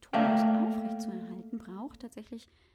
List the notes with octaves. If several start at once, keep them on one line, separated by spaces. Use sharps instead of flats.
A3 A#3 D5 E5 F5 G5